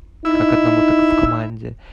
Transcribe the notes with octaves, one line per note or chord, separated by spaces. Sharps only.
D#4 E4